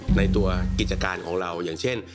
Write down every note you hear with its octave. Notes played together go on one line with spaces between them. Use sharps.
G1 D2 F#3